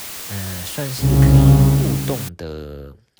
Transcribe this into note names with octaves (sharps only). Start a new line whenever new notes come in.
C2 C#3